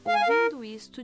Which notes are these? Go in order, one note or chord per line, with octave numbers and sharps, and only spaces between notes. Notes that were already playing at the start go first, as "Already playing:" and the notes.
F5
G#5
F5
A#4